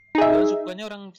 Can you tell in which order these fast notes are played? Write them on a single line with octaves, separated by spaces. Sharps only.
D#4 G#4 E5